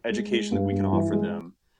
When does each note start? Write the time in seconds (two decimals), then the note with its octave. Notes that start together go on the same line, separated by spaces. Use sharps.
0.10 G#3
0.31 G#3
0.52 G2
0.72 G2
0.93 E3
1.13 G#3